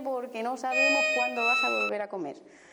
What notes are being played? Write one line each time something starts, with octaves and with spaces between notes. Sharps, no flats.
D#5 D#7
E6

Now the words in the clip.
porque no sabemos cuándo vas a volver a comer.